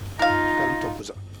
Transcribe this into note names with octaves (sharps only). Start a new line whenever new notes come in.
D#4 F4 A#4 F5 A#5